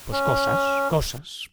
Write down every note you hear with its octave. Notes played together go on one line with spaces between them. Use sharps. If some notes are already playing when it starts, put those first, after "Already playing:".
C#4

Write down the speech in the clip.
Pues cosas, cosas.